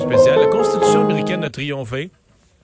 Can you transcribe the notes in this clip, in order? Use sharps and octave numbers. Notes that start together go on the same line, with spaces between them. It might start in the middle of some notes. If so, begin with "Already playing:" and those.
Already playing: E2 D#3 C#5
C5
A4
G#4
G#2 D#3 G#4